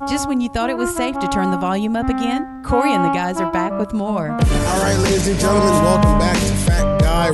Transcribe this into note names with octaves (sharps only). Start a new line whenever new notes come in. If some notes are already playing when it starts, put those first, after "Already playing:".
Already playing: C#4
E4
F4
E4
C#4
C4
C#4
E4
E4
G3
G#3
A#3
G3
F3
G#3
G3
F3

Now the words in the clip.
Just when you thought it was safe to turn the volume up again, Corey and the guys are back with more. All right, ladies and gentlemen, welcome back to Fat Guy